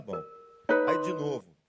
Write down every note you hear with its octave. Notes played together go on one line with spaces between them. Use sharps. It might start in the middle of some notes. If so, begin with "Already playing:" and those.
A#4
D#4 B4 C#5
C6